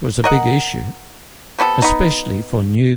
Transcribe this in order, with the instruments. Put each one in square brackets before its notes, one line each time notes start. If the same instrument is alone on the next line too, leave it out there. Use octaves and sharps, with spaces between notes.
[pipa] A#4 D#5 F#5
C3 B3 C#4 A4
B3 D#4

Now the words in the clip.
was a big issue, especially for new